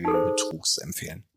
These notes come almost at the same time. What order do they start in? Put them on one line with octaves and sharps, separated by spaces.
D#4 A4 G#4 C5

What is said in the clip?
wegen Betrugs empfehlen.